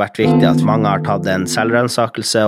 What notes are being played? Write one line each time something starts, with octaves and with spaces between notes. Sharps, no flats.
D#3 B3 C4 F4 A4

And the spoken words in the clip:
vært viktig at mange har tatt en selvransakelse,